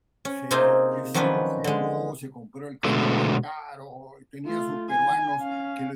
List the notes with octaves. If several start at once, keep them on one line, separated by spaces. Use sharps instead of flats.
C#4
C3 A#3 C4 D#4 F4 G#4
D#3 F3 F#3 C#4 D4 B4
D3 G#3
B2 D3 G#3 A3 B3 F#4
A3 F4
G#5
C#4 F5